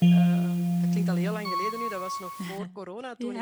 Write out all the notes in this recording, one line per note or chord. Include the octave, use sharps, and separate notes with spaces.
F3
C#6